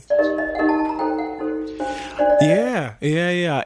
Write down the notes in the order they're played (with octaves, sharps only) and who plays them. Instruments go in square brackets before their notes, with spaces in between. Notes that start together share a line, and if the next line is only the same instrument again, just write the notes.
[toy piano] D5
D#4 G4 A#4 D#5
D#5
F#5
D#4 G4 A#4 D#5
A5
A5
A#5
D#4 F#4 A4 C5 G5
F#5
D#4 F#4 A4 C5
D4 F#4 C5
D4 F#4 C5 D5
D5
D#5
D5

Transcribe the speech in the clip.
Teaching been a big part of yours? Yeah, yeah, yeah.